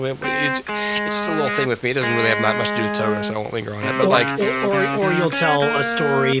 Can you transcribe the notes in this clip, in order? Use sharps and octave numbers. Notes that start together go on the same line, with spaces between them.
C4
G#3
G#3
C3
C#3
C3
C#3
D#3
C#4
A#3